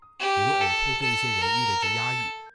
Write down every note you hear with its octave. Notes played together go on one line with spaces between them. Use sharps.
G4
A4
A4
A#4
A4